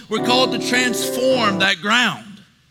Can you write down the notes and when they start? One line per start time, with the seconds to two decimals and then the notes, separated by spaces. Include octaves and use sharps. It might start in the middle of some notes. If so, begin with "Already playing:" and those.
0.16 C3 E3 B3 D4 F#4
0.73 G4
0.87 D5
1.02 C5
1.30 A2 E3 B3 D4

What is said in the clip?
we're called to transform that ground.